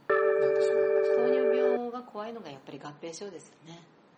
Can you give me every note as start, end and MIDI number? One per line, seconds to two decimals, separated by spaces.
0.10 1.76 67
0.10 1.76 69
0.10 1.76 74